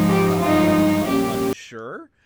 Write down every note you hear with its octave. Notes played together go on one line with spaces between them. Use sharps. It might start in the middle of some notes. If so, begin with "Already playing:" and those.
Already playing: G#2 F3 G#3 D#4
G4
G2 F3 G#3 D#4 F4
A#2 G3 C#4 G4